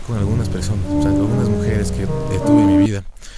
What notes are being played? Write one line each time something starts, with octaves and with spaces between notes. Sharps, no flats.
F#1 D2
D2 D4
F#2 G#3
B1
C3 D#3
A3 D4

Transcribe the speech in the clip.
con algunas personas, o sea, algunas mujeres que yo eh, tuve en mi vida.